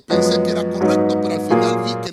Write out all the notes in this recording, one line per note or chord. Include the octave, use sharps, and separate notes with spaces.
F#2 F3 G#3 B3
G#2 F#3 B3 D#4
A#2 F#3 A#3 F4 G#4